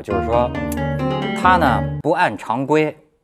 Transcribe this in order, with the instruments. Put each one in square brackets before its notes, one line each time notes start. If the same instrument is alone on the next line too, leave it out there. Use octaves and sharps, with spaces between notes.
[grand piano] D#2 [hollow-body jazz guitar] F4
[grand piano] C#3 [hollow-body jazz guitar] D#4
[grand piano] D#2 [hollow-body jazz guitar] D4
[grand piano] D3 [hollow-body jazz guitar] C#4
[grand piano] F#3 [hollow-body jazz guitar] C4
[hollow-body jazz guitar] G#3
[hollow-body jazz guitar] G3 [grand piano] A3
[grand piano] D#2 [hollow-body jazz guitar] C4
[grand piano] D3 [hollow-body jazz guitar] C#4